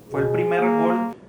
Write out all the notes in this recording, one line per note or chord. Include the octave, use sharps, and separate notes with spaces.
B2 G#4
A#3